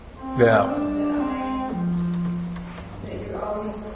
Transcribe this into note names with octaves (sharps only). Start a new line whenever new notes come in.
C4
D4
C4
F3
G2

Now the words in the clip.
Yeah. that I that you're always